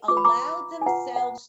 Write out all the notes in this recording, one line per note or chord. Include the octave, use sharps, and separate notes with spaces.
F4 B4 D6
B5
A#5 D6
G#5
F4 B4 F#5 A#5
F#5